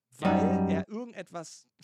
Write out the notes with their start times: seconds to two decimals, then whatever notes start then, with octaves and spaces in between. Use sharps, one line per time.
0.25 F#2 G3 D#4